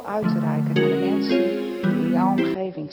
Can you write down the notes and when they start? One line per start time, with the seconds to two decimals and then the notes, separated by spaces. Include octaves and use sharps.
0.22 D3 F3 A3
0.76 G#3 C#4 F#4 A#4
1.29 C4 F4 G#4 C#5
1.83 E3 G3 B3
2.38 C4 E4 G4